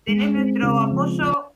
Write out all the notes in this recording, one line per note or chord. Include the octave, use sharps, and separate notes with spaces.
G#3
C4
C#3
F3
F4